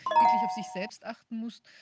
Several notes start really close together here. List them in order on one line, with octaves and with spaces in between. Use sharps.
C6 D#5 A#5 G#5 F#5